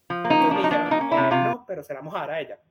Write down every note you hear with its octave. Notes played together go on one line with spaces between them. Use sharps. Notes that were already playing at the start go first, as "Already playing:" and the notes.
F3
A#3
D#4
C#4
F3 D4
D#4
A#3 D4
A#3
D#4
C#4
E4
C3
C3 F4